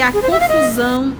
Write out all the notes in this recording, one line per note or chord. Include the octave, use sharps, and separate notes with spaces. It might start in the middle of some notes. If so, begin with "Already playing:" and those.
G#4
C5
E5
F5
D#5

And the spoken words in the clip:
a confusão